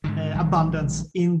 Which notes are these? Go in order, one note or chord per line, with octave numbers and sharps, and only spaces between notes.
G#2 D3 D#3
A#1 D#3 F#3 G#3